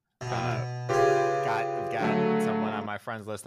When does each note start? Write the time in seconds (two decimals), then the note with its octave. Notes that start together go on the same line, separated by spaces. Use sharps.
0.21 B2
0.89 C#3 F4 G4 G#4 B4
2.00 D3 F#3 A3